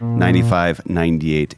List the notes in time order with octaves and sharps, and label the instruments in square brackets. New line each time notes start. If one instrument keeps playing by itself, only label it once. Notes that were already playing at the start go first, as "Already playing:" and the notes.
Already playing: [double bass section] A#2